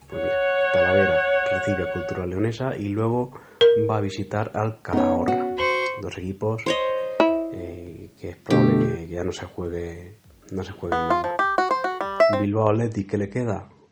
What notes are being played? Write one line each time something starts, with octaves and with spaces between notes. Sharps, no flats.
C#5 F#5
A#4
B3 C#4 D#4 C#5
F#4
C5 C#6 F#7
C5 C#5 D#5
E4
B2 D3 A3 G4
B3
F4
F3
G4
F#4
C5
F#4
G3
E5
C4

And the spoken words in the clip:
Pues mira, Talavera recibe a Cultura Leonesa y luego va a visitar al Calahorra. Dos equipos eh, que es probable que, ya no se juegue no se jueguen nada. Bilbao Athletic, ¿qué le queda?